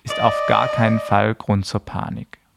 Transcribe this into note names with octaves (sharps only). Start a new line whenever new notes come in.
D5 D#5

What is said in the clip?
ist auf gar keinen Fall Grund zur Panik.